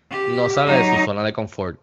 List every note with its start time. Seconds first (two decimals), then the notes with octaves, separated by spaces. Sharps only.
0.11 G4
0.66 F#3 D#4